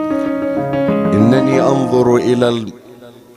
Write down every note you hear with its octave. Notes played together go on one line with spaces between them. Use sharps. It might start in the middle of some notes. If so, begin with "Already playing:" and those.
Already playing: D#4
C#4
C#4
C#4
C#3
C#4
G#3
G#3
C#3
D#4
F3